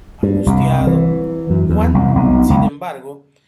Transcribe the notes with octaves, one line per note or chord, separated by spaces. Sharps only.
G2
C2
E3
F#2
E2
C2
B1
C#2